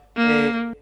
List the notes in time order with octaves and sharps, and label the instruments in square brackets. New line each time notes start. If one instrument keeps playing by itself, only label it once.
[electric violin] A#3